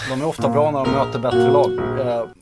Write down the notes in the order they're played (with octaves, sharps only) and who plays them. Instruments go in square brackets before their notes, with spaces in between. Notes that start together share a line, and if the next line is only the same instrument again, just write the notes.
[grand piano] A#2 A#3
[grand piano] A#1 [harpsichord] A#4
[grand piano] A#2 A#3 [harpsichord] F#4
[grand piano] A#1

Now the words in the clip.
De är ofta bra när de möter bättre lag. Eh,